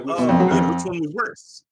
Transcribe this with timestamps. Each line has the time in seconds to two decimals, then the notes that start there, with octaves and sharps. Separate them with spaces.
0.18 B2
0.29 F2
0.40 F#3
0.51 F2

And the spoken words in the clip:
which Oh, Yeah, which one was worse?